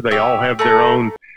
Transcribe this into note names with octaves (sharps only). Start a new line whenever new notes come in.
G4 C#5 E5
A3 A5 A#5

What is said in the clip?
They all have their own